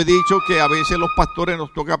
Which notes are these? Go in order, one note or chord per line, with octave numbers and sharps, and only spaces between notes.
D6
D#6